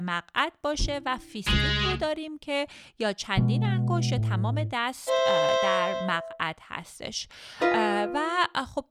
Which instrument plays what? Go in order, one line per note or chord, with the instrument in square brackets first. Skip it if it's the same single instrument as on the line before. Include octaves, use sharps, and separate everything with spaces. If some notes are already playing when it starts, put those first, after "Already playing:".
[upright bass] D4 E4
[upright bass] C#2 C#3 [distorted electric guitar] G#3
[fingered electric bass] B2 G#3 B3
A2
[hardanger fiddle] C5 E5
[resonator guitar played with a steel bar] F4 B4 D#5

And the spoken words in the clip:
مقعد باشه و فیستینگ رو داریم که یا چندین انگشت یا تمام دست در مقعد هستش. و خب